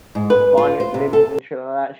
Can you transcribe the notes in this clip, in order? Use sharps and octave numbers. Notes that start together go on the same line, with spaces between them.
G#2
B4
F4
C5
C3
A4